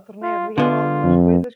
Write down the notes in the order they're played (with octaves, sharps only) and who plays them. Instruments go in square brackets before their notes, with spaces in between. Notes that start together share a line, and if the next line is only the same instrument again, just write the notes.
[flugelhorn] F4
[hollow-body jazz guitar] D3 B3 [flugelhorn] F4
[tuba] F2